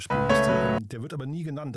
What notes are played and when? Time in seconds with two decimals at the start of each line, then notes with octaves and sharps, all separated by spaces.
0.10 C#2 B4
0.29 A3 C#5
0.49 F#3 B4